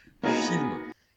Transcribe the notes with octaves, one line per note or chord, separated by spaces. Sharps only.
A#3 B3 D#4 F#4 G#4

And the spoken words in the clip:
film